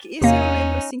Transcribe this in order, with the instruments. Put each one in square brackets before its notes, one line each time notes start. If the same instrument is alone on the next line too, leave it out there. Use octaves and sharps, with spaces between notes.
[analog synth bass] E2 [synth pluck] C3 A#3 [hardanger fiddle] C#4 D#4